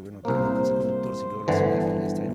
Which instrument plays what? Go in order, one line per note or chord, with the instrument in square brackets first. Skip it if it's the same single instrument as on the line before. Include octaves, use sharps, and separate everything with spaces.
[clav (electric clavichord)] C2 A#3 [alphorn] C5
[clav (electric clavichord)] G1 D3 E3